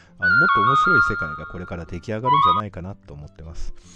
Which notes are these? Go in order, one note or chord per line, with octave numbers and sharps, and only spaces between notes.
F#6
F6
C#6
D#6
F6
B5
C#6
D#6